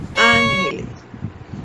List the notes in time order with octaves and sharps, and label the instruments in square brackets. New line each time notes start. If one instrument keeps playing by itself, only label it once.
[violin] C#5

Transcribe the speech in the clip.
ángeles.